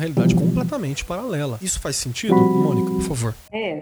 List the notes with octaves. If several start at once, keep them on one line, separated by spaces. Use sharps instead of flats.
B2 E3 F3 G3
F3 G3 C4 F#4 B5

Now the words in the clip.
realidade completamente paralela. Isso faz sentido? Mônica, por favor. É,